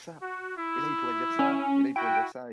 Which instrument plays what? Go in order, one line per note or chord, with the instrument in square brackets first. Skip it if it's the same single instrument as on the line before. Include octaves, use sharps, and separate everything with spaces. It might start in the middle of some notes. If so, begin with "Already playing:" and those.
[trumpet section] F#4
E4
[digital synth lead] C#4
[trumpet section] E4 F#4 [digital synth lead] G5